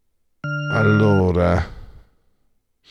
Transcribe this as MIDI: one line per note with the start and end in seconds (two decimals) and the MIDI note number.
0.44 1.20 50
0.44 1.20 89